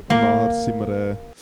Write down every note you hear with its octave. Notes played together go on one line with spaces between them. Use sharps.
A#3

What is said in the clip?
Und nachher sind wir, äh,